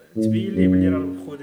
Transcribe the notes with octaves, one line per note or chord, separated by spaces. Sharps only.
A2
F#2